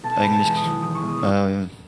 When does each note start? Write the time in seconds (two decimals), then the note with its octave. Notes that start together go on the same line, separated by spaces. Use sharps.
0.03 B1 A5
0.14 G#5
0.23 B2 G#3 B5
0.33 A5
0.43 E2 G#5
0.56 D#6
0.62 D#3 F#3
0.81 E2 D#6
0.95 C#6
1.01 B2 G#3
1.08 D#6